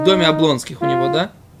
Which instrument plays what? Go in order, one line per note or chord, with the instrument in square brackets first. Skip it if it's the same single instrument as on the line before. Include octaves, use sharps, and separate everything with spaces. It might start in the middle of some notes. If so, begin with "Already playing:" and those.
Already playing: [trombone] D#4
F4